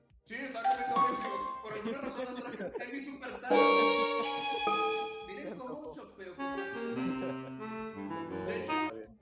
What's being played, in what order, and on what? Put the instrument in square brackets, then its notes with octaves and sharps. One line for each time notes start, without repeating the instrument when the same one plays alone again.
[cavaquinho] G5
C#6
C5
[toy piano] D4 B4 D5 [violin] A#4 C#5
[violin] G#5
[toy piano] A4
[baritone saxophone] C#4
G4
A#3
C3
A3
G2
E3
F#2
D#4